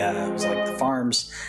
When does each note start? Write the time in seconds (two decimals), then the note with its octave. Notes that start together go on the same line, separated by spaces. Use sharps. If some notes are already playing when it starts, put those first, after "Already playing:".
Already playing: F3 G#3 C4
0.40 D#5